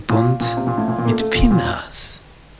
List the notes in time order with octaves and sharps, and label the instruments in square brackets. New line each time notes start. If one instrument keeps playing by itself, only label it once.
[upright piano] A#2
A#2
C3
A#2
A2
A#2
A#2
A#3
A3
A3
A#2
A#2